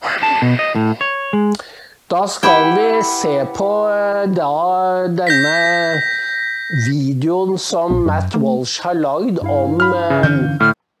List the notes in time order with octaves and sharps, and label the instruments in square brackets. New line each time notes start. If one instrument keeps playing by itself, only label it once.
[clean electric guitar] A5
B2
D#5
A2
C#5
G#3
[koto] E4 G5 [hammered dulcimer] G4 B4 F#5
[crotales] G6 A#6 B6
[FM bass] A#1
F#2
A3
[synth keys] G2 E4 F5
[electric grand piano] B5 F6
C#3
[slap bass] D3 E3 C#4 [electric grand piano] G6
[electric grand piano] A2 [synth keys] D3 [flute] F6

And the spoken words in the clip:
Da skal vi se på eh, da denne videoen som Matt Walsh har lagd om, eh,